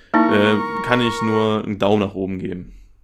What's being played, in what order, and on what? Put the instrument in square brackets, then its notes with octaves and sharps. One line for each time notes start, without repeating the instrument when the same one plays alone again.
[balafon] A#3 D#4 E4 [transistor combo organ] A#4 C#6